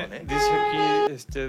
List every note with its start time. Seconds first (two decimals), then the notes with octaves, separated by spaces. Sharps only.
0.30 G#4
0.76 G#4